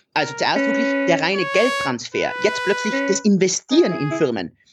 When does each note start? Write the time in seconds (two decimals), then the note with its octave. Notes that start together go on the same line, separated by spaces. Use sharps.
0.17 A#4
0.56 C#4 B4
1.35 C#5
2.14 B4
2.92 C#4
3.71 D#4 G#4
3.91 E4
4.11 E4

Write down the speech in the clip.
Also zuerst wirklich der reine Geldtransfer, jetzt plötzlich das Investieren in Firmen.